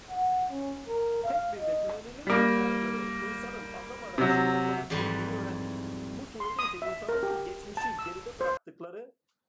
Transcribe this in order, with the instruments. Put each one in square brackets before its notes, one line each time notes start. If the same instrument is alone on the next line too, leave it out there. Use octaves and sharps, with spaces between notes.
[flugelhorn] F#5
C#4
A#4
F5
D#5
[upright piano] G3 A#3
C3 F#3
[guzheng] F2 G#2 E3 G3
[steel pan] C6
D#6
E5
A#4
G4
A5
E6
C5